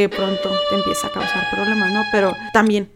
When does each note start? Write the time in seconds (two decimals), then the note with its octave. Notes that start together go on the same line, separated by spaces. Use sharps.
0.11 D5
1.20 G#5